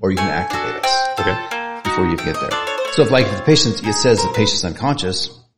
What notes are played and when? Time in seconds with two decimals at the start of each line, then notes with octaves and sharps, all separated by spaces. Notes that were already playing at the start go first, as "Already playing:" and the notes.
0.17 A3 G#5
0.50 D4 F#4 A4
0.83 C4 G5
1.17 F4 A4
1.51 A#3
1.85 D#4 F#4
2.18 A3 G5
2.34 D#5
2.51 D4 F4 A4 D5
2.67 C#5
2.78 C5
2.85 A3 C#5
3.18 C4 F4
3.52 A#3
3.84 D#4 G#4
4.17 C4 A#4
4.34 B4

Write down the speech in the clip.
or you can activate us Okay. before you can get there. So if like if the patient it says the patient's unconscious,